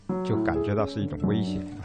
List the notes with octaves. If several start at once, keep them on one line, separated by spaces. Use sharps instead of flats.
F#3
A2
G#4
C#4
D3
F#2
D4